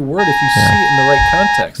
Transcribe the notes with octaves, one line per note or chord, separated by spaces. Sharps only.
G#5 A#5